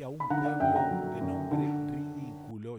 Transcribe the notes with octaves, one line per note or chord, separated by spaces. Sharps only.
B5
D3 F#5 A#5
D5 F#5
F#2 E5 G5
F#5 A#5
F#3
F#2
D3